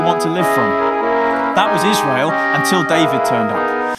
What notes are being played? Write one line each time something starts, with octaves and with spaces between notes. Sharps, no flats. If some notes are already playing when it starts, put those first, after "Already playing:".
Already playing: B3 E4 G#4
C#4 E4 G#4 D#5
E5
A#4
G#4
A#3 C#4 E4 A#4
B4
D#5
G#3 D#4 G4 G#5
C#4 G4 D#5
A#3 E4 G#4 B4
A#4
A#4
A#4
B3 D#4 G#4